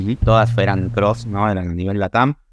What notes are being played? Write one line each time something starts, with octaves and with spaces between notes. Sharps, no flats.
A#2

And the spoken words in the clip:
todas eran cross, ¿no? Eran a nivel LATAM.